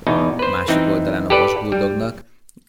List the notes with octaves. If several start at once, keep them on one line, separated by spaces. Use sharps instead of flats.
E2 B2 D#4
B4 C5
E3 C4 D#4
G4 A4 B4 D5
G3